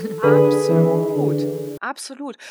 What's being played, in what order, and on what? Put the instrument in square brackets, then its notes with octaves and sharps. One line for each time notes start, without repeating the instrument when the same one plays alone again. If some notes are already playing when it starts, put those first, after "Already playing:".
Already playing: [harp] A4
[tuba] D3 [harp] G#4 B4
[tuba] E3
D3